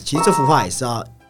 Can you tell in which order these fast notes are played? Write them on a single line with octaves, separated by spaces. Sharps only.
C#6 E6 A#5